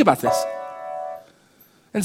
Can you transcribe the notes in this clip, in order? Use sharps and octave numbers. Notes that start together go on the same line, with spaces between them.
C#5 D5 E5 F#5 B5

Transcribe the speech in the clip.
about this. And